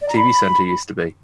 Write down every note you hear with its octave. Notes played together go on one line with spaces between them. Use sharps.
D5
A#5
B5